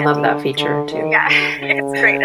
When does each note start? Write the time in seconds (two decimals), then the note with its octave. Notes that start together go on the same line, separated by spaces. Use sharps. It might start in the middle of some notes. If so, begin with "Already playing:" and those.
Already playing: D3
0.58 D3
0.92 D#3
1.26 D3
1.59 C#3